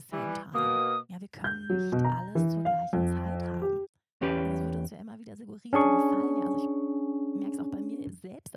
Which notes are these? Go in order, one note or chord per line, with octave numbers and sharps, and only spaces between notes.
E3 G3
B2 A#3 D#6
G6
F#3
B2
A#5
E3
F5
F2
G4
E2 C#4 G4 B4
C#4 D4 G#4 C#6